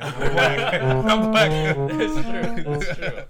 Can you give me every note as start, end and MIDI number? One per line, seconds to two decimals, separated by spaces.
0.16 0.64 49
0.80 1.00 48
1.03 1.32 57
1.38 1.73 51
1.75 1.89 49
1.89 2.21 63
2.23 2.58 58
2.64 2.78 50